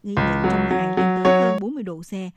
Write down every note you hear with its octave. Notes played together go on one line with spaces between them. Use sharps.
C#2
F#3
F#3
F#3
F#3 C#5